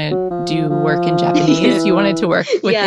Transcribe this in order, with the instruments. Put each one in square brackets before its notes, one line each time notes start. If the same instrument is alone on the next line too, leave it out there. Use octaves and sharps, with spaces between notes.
[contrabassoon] F#3
F3
F3
E3